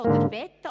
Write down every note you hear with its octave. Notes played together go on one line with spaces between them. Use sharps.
G#2 D3 A#3